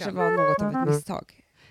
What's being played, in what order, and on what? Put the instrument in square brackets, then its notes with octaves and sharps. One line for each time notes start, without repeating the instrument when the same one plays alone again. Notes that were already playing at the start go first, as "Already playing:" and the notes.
[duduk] A4
C#5
G#3
C4
D3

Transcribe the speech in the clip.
kanske var något av ett misstag.